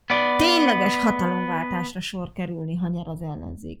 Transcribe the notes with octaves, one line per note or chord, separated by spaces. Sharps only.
B3 D5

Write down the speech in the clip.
tényleges hatalomváltásra sor kerülni, ha nyer az ellenzék.